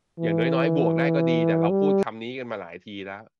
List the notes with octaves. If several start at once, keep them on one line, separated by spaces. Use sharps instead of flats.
E3
G3